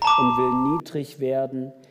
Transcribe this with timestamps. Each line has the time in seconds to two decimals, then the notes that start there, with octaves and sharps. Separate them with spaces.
0.02 A#5
0.05 A5
0.07 D6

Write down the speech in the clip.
und will niedrig werden